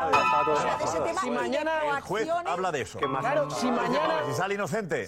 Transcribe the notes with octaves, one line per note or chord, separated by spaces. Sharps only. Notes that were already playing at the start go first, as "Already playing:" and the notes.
A5 B5 D#6 E6 D#7
D3 C4 A#5 C#6
D4 F4 G4 G#4
A4 B4 C5
D3 D#5 B5 D6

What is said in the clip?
eso. todo O sea, de ese tema si mañana, El juez habla de eso. ¿Qué más ha Claro, si mañana, Si sale inocente.